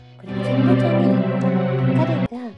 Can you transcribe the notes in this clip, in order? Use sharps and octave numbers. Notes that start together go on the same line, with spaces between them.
B2 G3 C4 D5
D5
C3 F#3 C4 E5
F#5
B2 F#3 C4 E5